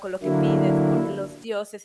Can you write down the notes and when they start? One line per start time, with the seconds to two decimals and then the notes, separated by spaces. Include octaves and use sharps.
0.23 D3 F#3 A#3 E4